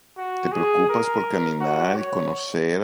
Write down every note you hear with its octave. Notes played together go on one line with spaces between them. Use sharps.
F#4
G#4
A#4
F#4
C#5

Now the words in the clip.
¿Te preocupas por caminar y conocer